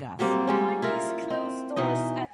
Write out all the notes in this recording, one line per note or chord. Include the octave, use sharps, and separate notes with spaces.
F#3 G3 A#3 C4
G3 G#3 C#4
E4 F4 A#4
C4
B2 E3 D#4 D#5